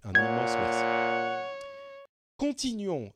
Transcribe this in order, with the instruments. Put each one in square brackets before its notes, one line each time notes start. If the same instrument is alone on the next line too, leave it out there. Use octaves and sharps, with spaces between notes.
[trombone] A#2 [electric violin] C#5 [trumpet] F#5 [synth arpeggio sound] G#6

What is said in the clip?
un immense merci. Continuons